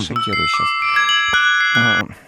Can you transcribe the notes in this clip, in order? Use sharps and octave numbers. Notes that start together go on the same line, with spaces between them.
E6
C7
D6
D7
G#6
F#7
F#6
C7
F#6